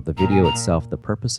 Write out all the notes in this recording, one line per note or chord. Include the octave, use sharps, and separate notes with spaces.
A#2 A#5
G#5
A#5